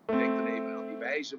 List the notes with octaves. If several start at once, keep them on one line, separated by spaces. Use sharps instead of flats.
A3 C4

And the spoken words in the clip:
denk dan even aan die wijze